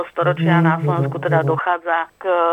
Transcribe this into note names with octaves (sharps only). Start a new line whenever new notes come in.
D3
E3
D3
C#3
D3
C#3